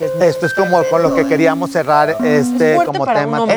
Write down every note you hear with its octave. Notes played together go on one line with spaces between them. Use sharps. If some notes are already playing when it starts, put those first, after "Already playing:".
C5
G6
C5
C#4
E5
B3
C5